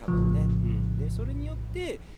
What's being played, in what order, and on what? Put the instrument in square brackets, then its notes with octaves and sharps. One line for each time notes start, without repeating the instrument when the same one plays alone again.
[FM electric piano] A#1 A2 C#3 F3